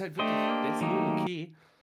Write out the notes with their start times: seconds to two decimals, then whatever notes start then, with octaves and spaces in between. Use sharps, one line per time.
0.19 A3 D4 G4 C5 D#5
0.49 A#3
0.80 D#3 F#3 A3 A#3 D#4 G4